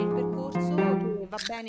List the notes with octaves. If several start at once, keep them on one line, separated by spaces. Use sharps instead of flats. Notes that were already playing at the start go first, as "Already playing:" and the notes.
Already playing: F3 G#3 G#4
G#2
G#2
F3
G3 G4